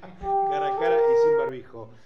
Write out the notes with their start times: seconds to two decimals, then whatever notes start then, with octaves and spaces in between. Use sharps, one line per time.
0.23 G4
0.78 A#4